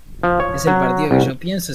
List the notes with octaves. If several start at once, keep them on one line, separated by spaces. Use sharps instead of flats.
F3
C#5
F#3
C2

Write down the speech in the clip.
¿Es el partido que yo pienso?